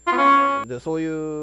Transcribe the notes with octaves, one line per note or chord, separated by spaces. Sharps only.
F4
B3
C#4